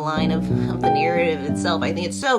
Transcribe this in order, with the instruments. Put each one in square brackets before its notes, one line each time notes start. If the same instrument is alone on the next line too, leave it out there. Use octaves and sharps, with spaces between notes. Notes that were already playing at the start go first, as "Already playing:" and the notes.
Already playing: [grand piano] D3
B1
B2
G#3 G5
F#2
G2
G2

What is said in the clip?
line of, of the narrative itself. I think it's so